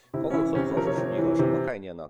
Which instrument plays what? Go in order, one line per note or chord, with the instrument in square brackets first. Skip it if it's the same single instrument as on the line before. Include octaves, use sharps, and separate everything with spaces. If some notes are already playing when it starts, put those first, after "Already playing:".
[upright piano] C3 E4
C#4
E3 E4
C3 C#4
F3 A#4
C#5
C3
E3
C3